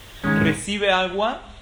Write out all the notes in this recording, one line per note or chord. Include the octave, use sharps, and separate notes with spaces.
G#2 D#3 G#3 C#4